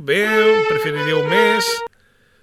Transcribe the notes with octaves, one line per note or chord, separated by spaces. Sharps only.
A4
B4
A#4